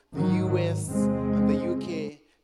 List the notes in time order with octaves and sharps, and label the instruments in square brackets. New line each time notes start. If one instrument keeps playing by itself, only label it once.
[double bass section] G#2 D#3 F#3
E2 C3 G#3 C4
F#2 C#3